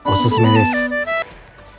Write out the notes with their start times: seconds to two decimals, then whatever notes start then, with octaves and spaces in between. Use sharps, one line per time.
0.05 D4 B5
0.19 B3
0.31 A3 B5
0.38 A5
0.43 B3 B5
0.56 A5
0.73 D5
0.90 D5
1.06 E5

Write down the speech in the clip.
おすすめです、